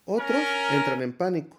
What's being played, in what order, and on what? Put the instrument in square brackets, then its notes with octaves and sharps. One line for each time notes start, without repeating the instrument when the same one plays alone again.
[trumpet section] C#4 A#4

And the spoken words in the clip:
Otros entran en pánico.